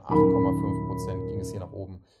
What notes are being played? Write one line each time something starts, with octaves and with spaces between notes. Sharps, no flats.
D#1 F#2 D#3 D#4 A#4 B5